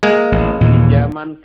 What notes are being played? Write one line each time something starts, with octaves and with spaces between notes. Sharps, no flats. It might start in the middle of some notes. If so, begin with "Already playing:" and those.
G#3 A#3
A1
D#2 A#2 E3